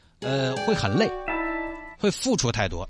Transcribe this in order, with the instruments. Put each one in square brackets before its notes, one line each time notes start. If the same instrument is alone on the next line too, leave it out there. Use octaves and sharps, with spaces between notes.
[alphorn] F#3 [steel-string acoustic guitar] G#4
[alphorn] G#4 [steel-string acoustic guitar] D5 [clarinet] G5
[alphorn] F#4
[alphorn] D#4 [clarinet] E4 [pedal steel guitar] E5 A5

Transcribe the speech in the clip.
呃，会很累，会付出太多。